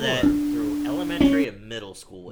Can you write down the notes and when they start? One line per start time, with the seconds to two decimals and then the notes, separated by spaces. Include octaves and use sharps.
0.23 D4
1.21 C#4